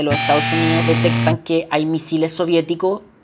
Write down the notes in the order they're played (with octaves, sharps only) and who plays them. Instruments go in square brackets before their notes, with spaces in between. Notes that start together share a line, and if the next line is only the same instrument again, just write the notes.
[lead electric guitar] A#2 G5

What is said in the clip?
de los Estados Unidos detectan que hay misiles soviéticos